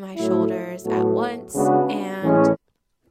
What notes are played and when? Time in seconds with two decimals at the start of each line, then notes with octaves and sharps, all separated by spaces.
0.16 A2 F#3 A3 E4
0.85 A2 F#3 B3 F#4 A4
1.54 C#3 G#3 B3 D4 F#4
2.23 A2 E3 G#3 C#4